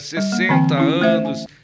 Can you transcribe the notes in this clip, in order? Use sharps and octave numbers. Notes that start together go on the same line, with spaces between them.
G3
A#3
D3 E3 C4 G5
C#4 E4
A3 C5 E5
G#5